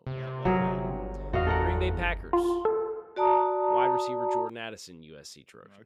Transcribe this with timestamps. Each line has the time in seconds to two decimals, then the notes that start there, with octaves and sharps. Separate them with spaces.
0.07 C3
0.45 G1 F#3 G#4 A#4
1.33 E2 F#4 D#5 F5
1.47 A4 A#4 F#5
2.33 F4
2.65 A4
3.16 F#4 D5 A5 A#5 D#6